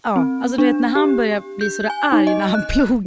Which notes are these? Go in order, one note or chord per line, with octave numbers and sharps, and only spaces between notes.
C4
D4
G4
G6
G#5
D#4
D#5
F#6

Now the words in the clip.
Ja, alltså du vet när han börjar bli så där arg när han plog.